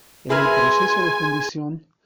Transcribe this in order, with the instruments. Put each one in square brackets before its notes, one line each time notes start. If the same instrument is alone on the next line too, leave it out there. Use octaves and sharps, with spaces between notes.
[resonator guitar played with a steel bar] E4 A#4 B4 [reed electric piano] G#4 [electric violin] G#5 [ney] C6